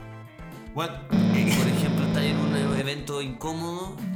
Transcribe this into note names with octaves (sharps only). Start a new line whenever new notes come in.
A1 D#3 F#3 A3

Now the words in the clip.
What? Eh, Por ejemplo, estás en un evento incómodo